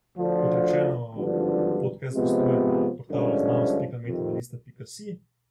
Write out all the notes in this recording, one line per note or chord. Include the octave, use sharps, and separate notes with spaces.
D2 D3 F3
G#1 G2 D3 F3
C3 F3 G#3 B3
G2 D3 F3 G#3 C#4
F2 C3 D#3